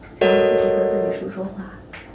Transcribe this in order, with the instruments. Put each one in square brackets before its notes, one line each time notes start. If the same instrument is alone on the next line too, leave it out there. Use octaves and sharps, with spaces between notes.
[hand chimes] F#4 A4 A#4 C#5 D#5 F#5